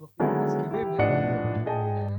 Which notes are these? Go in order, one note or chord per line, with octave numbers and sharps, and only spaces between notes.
D3 D#3 F#3 G#3 B3 E4
E4 G4
A1 F3 D4 D#5 F#5 C#7
G#4 D#5 G5 A5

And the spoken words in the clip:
waktu itu masih BBM ya, Oh iya BBM. eh,